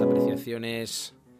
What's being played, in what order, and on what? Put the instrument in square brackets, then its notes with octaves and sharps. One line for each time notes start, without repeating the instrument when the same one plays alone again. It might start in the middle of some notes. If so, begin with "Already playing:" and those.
Already playing: [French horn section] B2 G#3 C#4 B4